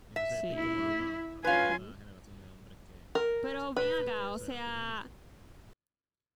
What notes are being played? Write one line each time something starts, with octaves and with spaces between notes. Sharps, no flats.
E5
E4
C#4 F4 B4 F5 G#5
A#4
B4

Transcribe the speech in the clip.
Y entonces Sí. está incomodando a, a toda esta Sí. generación de hombres que. Pero ven acá, o sea,